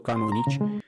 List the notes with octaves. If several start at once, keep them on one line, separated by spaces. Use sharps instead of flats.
C6
A#5
C#3
G#3